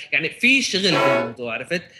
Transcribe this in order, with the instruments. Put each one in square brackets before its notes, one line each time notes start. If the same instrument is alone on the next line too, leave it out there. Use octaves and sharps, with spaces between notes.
[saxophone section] C3 C#4 [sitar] E4 F#4 A4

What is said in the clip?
يعني في شغل بالموضوع عرفت؟